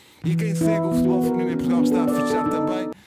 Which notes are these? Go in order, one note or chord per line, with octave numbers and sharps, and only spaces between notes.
E3
E4
B3
F#4
A#4
C#4
B3
D4
A4
D5
A4
D#4